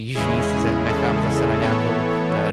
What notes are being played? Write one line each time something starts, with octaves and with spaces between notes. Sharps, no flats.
E2 C#3 G#3 C#4 E4 G#4
G#4
A4
A2 E3 B3 E4 A4 C#5